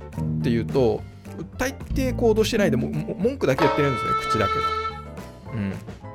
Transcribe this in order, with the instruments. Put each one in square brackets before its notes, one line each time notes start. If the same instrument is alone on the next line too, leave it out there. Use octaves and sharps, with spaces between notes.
[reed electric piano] D#2
[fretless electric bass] A1
A3
[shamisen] D#4 C#5 [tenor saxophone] A4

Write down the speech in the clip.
ていうと大抵行動してないでも文句だけ言ってるんですよね口だけで。うん、